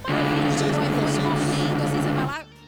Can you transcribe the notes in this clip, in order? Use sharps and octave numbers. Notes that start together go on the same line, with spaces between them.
C#2 D3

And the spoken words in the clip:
Maravilha, Os tipo o 10.400, iPhone morrendo, assim, você vai lá,